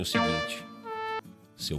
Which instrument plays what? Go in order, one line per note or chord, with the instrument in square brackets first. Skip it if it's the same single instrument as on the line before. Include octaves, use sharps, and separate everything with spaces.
[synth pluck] A#3 [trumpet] D5
[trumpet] A4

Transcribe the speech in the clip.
o seguinte: Seu